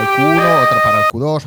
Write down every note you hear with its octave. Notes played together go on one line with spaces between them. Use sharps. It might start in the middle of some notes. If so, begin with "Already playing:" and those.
Already playing: G4
D#5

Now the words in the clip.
el Q1, otra para el Q2,